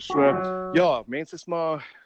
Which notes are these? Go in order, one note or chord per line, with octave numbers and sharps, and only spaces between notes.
F#4
C#4
F#4
F#3